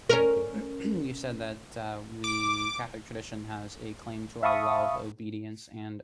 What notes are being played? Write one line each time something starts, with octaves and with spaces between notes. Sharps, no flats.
C#4 A#4
D6
E5 F5 A5 B5 C#6 D#6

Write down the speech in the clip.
Okay. you said that uh, we Catholic tradition has a claim to our love, obedience, and